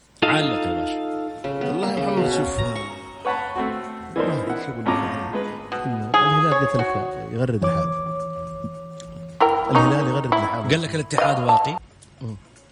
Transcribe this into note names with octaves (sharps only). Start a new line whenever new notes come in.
D#4 F4 A4 D#5 F5
C#3
B3
A#3
C#3
B2
C#4
A#5
C#6
B4 C#5 F#5 A5 B5
A3 C4 F#4
E3 A#3 D4 D#4 A#4 C5
E4 F#5
G#1 A2 C#4 F4 A#5 D6
G#3 B4
B2
G#4
C#5
F#4
D#2 E3 C#5 D6
E4 A#4 G5
A#3 C#4 D#4
E4
D#5 F5
A5